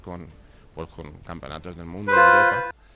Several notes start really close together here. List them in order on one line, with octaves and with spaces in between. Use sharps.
B4 C5 F4